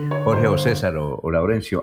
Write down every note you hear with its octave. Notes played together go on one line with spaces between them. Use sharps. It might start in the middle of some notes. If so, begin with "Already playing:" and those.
Already playing: D3
C#5
G1 C5